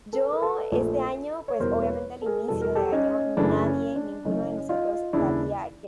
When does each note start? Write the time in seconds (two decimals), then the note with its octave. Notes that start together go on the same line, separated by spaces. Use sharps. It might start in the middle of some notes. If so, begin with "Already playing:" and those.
0.13 A4 B4
0.32 A#4
0.42 A4 B4
0.72 A#1 A#2 F3 A3
1.48 C#5
1.60 E2 B2 G3 B3 A#4 C5
1.82 B4 C#5
2.22 A4
2.26 G#4 A#4
2.48 E2 B2 G3 B3 A4
2.62 A#4
2.75 G4 A4
2.92 C#4 D#4
3.37 F#1 F#2 C#3 E3 A3 D4
3.66 C#4
3.96 D4
4.25 F#1 F#2 C#3 E3 A3 C#4 D#4
4.69 D#4 F4
5.13 D#2 C#3 E3 D4 E4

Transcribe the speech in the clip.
Yo este año, pues obviamente al inicio de año, nadie, ninguno de nosotros sabía que